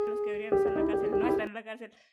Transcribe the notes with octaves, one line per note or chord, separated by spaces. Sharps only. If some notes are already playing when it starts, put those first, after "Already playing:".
Already playing: G#4
G4
G4
D#4
E4
G4
G#4
G4
E4
G4